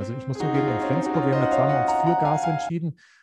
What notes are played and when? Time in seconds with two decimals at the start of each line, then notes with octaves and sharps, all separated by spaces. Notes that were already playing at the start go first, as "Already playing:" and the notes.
Already playing: C4
0.35 G#4
0.40 D#4 F#4
0.54 F4 G#4
0.68 C4 D#4
0.82 C#4 F4
0.95 C4 D#4
1.06 F#4
1.14 C#4 F4
1.33 C5 D#5
1.43 F#5
1.51 C#5 F5
1.69 D#5 F#5
1.88 F#5 A#5
2.06 F#5 A#5
2.25 F5 G#5
2.43 F5 G#5